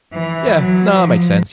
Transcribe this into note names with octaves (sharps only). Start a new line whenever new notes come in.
E3
F#3
F3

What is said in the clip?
Yeah, no, that makes sense.